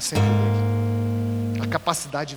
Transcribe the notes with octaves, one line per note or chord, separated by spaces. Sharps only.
G#2 A#3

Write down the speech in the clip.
sempre dele, a capacidade